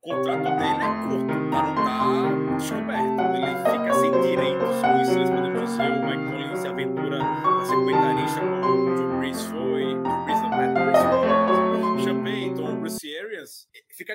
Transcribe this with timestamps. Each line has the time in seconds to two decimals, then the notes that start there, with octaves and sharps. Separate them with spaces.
0.10 C3 C#5
0.29 F5
0.34 D#3
0.46 F#5
0.58 F2
0.64 A5
0.82 A3 C6
1.05 C3
1.29 D#3
1.52 F2 A#5
1.76 A3 C6
2.00 C3 C6
2.24 D#3
2.48 F2
2.71 A3
2.94 C3 A5
3.18 F#3 F#5
3.42 C#2 F5
3.65 A#3 D#5
3.90 C3 C#5
4.13 F#3 C5
4.36 C#2 C5
4.60 A#3 C5
4.84 C3 F#5
5.08 F#3
5.31 C#2
5.55 A#3
5.78 C3 F5
6.02 D#3
6.26 C#2
6.50 F#3
6.74 C3
6.97 D#3
7.20 C#2 A#5
7.44 F#3 C#6
7.69 C3 C6
7.92 D#3 A5
8.16 C#2
8.40 F#3
8.62 C3 C6
8.86 F3
9.10 F2
9.34 A3
9.58 C3
9.81 F3
10.05 F2 A#5
10.28 A3 A5
10.52 C3 F#5
10.76 F3 F5
10.94 D#5
11.00 F2
11.12 C5
11.23 A3
11.29 C#5
11.48 F#3 C#5
11.71 A3
11.83 C6
11.94 C3
12.19 C3
12.41 F#3
12.66 A3